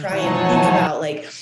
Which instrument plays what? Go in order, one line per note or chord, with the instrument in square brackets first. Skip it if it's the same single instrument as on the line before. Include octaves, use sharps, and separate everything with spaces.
[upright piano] E3 [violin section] D#4 G#4 C#5 F#5 A5
[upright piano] F#3
F3
E3
E3